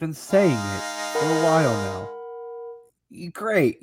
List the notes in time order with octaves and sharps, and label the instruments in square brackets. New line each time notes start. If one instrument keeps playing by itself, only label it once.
[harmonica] G#3 D#4 F5
[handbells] A#4 F#5 B5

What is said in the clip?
been saying it for a while now great.